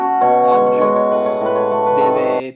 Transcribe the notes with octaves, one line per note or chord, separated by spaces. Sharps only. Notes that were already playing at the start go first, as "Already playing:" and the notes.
Already playing: A3 C#4 F#4
B2 C#5
G#3 C#5
C#5
G#3 C#5
C#5
A2 B4
C#5
A2 B4
C#5
A3 C#5
B4
D#3 A4
G#4